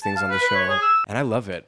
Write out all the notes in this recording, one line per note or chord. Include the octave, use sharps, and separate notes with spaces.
A5
F5
B4
B4
C#5
G#4
E6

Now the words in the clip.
things on the show and I love it.